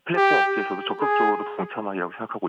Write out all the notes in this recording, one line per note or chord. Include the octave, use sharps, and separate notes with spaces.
G4
G#4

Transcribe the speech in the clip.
플랫폼 업계에서도 적극적으로 동참하리라고 생각하고